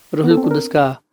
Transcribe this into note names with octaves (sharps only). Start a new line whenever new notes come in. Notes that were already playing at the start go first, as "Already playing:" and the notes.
B3
A4
C4
D4
A#4